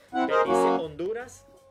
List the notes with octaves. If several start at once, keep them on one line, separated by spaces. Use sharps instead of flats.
C4 E4 F#5
G#4 A#4 C5 D#5
F#3 A#3 C#4 F#4